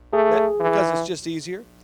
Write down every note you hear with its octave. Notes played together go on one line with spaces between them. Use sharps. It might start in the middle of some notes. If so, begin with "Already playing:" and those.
A3 G#4
E3